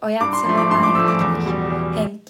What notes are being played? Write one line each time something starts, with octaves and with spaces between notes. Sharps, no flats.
G2 D6
C6
F3 A3 C6
D6
G2 C6
D6
F3 A3 E6
D6
E2
B2 G3
E2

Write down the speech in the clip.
euer Zimmer weihnachtlich, hängt